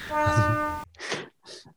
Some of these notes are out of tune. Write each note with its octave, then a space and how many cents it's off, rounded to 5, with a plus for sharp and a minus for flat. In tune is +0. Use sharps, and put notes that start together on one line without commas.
D4 +40